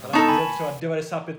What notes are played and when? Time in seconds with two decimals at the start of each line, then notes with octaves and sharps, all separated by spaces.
0.13 B3 D#4 A4 A5 C#6
0.28 G#5 B5